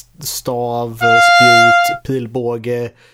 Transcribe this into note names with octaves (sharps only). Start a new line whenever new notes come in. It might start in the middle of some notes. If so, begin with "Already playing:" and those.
F5